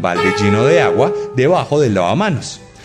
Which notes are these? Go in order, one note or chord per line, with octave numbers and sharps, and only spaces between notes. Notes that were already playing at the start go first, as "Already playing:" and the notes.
G#4 A4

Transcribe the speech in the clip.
balde lleno de agua debajo del lavamanos,